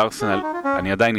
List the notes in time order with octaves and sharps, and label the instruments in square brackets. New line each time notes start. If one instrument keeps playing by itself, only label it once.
[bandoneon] G#4
F#4
D#4
F4
C#4